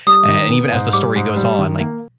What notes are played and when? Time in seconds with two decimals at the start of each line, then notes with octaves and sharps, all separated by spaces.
0.07 G3 D#6
0.28 D#3
0.50 B3
0.72 G#2
0.93 G3 D6
1.16 G#2
1.36 G3
1.59 D#3
1.80 A#3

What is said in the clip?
And even as the story goes on, like